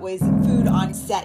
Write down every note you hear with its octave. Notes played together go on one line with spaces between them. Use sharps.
D#3 G3 A3 C4